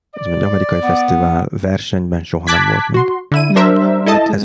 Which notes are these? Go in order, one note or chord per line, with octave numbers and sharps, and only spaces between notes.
D5
B3
A5 D6 F#6 G#6 B6
F#4 C6
D3 E4 D#7
D4 A#4 C5 E5
E4 A4 D#5 A5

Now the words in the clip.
ez egy amerikai fesztivál versenyben soha nem volt még. Nem, nem volt. Ez